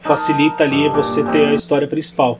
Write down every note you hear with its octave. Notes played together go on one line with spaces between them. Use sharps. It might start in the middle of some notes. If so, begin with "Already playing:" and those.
D#4 A#4 D#5 A5
G2 A4
A#2 D6
A#2 C4 D#4